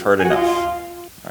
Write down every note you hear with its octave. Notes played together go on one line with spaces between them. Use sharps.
G#5
F#4
D#5
F4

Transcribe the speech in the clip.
heard enough. All